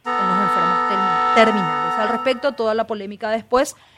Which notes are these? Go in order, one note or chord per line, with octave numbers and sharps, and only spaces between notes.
B3 A4 A#5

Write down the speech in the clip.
en los enfermos terminales. Al respecto, toda la polémica después.